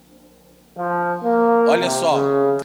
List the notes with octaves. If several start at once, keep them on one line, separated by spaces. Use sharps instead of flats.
F3
A#3
C3
C#3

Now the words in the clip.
Olha só,